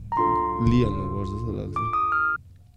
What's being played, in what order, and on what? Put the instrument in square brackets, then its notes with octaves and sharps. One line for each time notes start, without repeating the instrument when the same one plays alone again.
[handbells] A#5
D4 F4 A4 C6
D6
D#6
F6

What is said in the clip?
लिइहाल्नु पर्छ जस्तो लाग्छ।